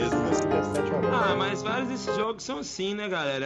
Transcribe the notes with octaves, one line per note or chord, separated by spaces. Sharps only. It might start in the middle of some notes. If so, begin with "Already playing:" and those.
Already playing: D2 F4 G#4
D3 D4 F4
D#4 G4
G2 F4 G#4
G4 A#4
F3
G#4 C5
D5
C3 G#4 C5
G3
G#4 C5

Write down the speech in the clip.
2017 whatever. Ah, mas vários desses jogos são assim, né, galera?